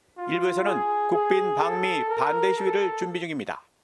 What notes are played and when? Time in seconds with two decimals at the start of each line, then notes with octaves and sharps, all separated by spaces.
0.18 F4
0.65 G#4
1.14 G#4
1.62 A4
2.10 A#4
2.57 A4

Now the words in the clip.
일부에서는 국빈 방미 반대 시위를 준비 중입니다.